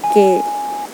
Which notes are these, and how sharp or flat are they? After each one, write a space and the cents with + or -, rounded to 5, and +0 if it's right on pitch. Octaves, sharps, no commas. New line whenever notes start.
G#5 -5